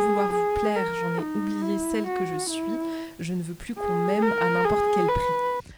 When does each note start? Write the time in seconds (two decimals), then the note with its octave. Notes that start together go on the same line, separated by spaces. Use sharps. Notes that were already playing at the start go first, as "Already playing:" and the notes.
Already playing: G#4
0.32 G#4
0.76 A#4
1.19 D#4
1.62 E4
2.06 F#4
2.49 E4
3.78 G#4
4.22 A#4
4.65 G#4
5.08 B4